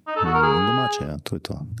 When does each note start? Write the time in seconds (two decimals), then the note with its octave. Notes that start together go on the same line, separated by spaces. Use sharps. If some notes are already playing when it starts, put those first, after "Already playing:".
0.07 D#4
0.16 A4
0.25 F#4
0.34 A#4
0.43 G#4